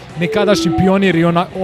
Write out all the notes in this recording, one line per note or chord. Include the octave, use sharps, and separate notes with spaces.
A4
F#4
E4
F#5